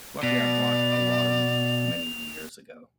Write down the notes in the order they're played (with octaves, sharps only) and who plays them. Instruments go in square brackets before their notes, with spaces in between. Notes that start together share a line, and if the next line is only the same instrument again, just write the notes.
[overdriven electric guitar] B2 [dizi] D5 [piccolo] F7